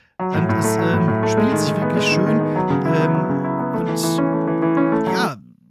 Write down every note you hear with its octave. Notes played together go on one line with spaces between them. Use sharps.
F#3
A2
A2
A3
F#3
A2
A2
A3
G#3
D#3
D#3
B3
G#3
D#3
D#3
B3
F#3
C#3
E4
B3
F#3
C#3
E4
B3
A3
E3
E3
C#4
A3
E3
E3
C#4
A3
F#3